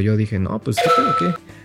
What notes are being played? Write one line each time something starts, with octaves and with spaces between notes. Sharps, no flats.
F5
B4
E6